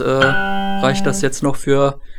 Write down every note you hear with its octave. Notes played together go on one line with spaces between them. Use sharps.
G3 F6 F#6